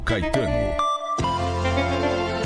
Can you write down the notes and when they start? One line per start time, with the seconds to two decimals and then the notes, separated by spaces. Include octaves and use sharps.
0.09 E4
0.22 D#4
0.35 D4
0.47 D4
1.65 C4
1.77 C#4
1.90 C#4
2.03 D4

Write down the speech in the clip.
Caetano.